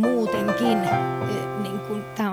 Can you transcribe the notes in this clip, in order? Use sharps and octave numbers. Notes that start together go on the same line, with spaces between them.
F3 D5
C5
C2
D5
F3 G5
F5
F5
C3 G5
C3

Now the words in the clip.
muutenkin e, niin kuin, tämä